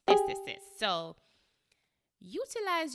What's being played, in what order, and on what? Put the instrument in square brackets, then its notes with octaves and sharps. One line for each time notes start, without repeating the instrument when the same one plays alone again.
[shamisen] G4 G#4